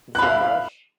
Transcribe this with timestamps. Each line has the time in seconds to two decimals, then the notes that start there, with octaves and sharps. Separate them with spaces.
0.15 F#6
0.19 B5
0.22 F5
0.26 E5